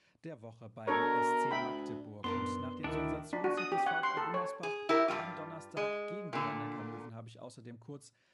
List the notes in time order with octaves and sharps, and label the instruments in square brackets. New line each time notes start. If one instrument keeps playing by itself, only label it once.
[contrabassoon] B2 [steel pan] D4 A4 C#5 [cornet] A#4
[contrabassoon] D2 [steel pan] E5 G5 B5
[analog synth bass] F#2 [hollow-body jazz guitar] B3 D4 A#4 [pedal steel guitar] C6
[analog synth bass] D2 [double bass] D#3 [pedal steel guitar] D4 E4
[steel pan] D4
F#4
D#6
G4
F#5
C6
A4
C#5
[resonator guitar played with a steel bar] G#4
E4 G4 A#4
G2 A#2 G3 F4
G#3
A#2 D3